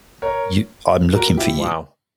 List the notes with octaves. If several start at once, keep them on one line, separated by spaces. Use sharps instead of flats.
A#4 C#5
F#4 A#4
E4 G4